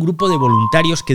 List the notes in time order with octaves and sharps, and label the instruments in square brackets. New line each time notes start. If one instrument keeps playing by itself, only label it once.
[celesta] C#6
A#5
B5
C6